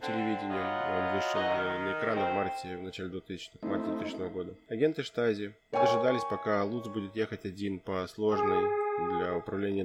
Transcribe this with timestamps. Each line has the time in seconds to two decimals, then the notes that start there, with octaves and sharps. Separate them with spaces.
0.02 D3 C4
0.50 F#3 B3 F4 C#5 D#5
1.35 E3 D#4 F#4 D#5
1.48 D#3
2.15 D2 C4
3.63 A3 C4 D#4 E4
5.73 A#4 C#5 G5 G#5 C#6
8.32 G#4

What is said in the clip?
телевидением, и он вышел э, на экраны в марте, в начале 2000-х, марте 2000 года. Агенты Штази дожидались, пока Луц будет ехать один по сложной для управления